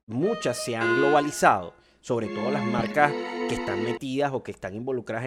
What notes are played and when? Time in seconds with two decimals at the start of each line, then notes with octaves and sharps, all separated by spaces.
0.23 D#5
0.81 G#3 F4
2.16 G#3 F4 C#5 A5 C#6 C7
2.91 B3 F4 A4 A#5 B5 C#7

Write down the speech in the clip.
muchas se han globalizado, sobre todo las marcas que están metidas o que están involucradas